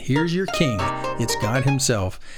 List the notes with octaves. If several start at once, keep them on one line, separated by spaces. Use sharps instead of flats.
A#4
F5
D#5
C3 G3 A#3 D#4 C#5
C5
A#4
C5
C#5
G#5